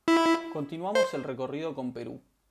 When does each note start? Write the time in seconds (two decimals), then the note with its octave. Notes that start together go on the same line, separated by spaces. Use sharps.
0.08 E4
0.95 C5